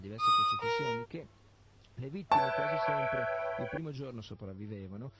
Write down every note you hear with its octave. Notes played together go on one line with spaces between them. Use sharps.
D#6
A#4
B4 C#5 E5 G5 A5